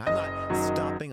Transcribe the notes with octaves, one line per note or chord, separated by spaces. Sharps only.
F#1 D#5
F#2 D#3 F#3